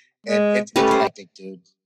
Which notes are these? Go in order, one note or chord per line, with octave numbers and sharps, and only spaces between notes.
G#3
G3 A3 C#4 B4
C5